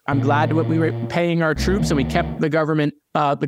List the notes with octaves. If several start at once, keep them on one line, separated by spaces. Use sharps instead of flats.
A#2 A3
C2 A3
C#2 D#3 A#3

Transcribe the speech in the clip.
I'm glad that we were paying our troops and we kept the government uh, the